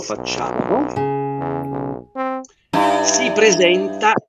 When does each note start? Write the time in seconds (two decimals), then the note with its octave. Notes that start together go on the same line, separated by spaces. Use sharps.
0.16 B1
0.96 C#3
1.38 E2
1.71 B1
2.16 C4
2.73 G2 D#4 E4